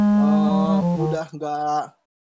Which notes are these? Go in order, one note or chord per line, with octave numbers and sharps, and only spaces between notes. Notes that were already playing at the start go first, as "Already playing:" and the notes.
Already playing: G#3
G3
G3
F3
D#3